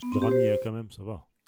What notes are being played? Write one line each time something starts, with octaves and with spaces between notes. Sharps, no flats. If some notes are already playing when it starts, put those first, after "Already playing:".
B3
C4
G4
C5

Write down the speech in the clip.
Rami hein, quand même, ça va.